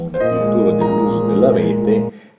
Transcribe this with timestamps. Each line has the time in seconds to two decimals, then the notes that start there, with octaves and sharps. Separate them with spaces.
0.14 C5
0.20 A#2 D#5
0.40 G#3
0.60 A#2
0.81 F3 A#5
1.01 A#2
1.21 G#3
1.41 A#2
1.61 G#3
1.81 A#2